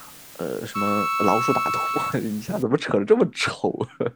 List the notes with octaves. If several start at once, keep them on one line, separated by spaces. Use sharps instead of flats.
C#6 E6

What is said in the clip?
呃什么老鼠打洞，一下怎么扯得这么丑，